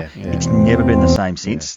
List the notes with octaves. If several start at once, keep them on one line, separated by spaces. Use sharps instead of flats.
E2 B2 G#3 C4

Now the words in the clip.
yeah, yeah. It's never been the same since.